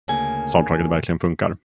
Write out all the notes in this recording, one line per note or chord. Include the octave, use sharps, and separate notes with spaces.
D2 C#3 A#3 G#5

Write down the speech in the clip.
soundtracket verkligen funkar.